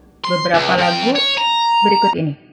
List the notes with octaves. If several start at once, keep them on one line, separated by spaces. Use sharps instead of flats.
C6
C#2
F2 G5
C#5
A#5